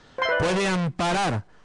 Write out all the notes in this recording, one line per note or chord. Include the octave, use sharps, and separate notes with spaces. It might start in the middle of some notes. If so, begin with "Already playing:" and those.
B4 C5 D5 E5 C6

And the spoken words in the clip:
puede amparar